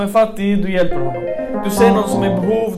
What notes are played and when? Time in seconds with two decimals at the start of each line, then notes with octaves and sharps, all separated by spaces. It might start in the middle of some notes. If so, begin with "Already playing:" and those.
0.91 F4
1.14 C5
1.27 D#5
1.39 C4
1.54 G#3
1.77 G3
1.95 C4
2.12 A#2
2.25 D4
2.43 A#4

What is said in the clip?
är fattig, du hjälper honom. Du ser någon som är i behov,